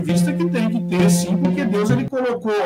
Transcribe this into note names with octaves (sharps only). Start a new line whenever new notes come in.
F3
F3
F#3
C#3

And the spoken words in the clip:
vista que tem que ter, sim, porque Deus ele colocou